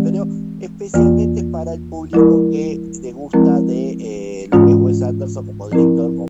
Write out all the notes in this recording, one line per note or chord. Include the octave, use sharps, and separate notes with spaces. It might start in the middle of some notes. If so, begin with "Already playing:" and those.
Already playing: E3 G#3 C4 G4
E2 E3 A#3 F4
F3 G#3 E4 A#4
F3 G#3 C4 E4 A#4
G#2 E3 G#3 C#4 F4
F3 C4 E4 A#4